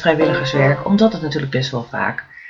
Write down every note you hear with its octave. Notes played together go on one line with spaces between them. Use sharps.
D3 F3 C4 C5
D3 G3 D4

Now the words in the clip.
vrijwilligerswerk, omdat het natuurlijk best wel vaak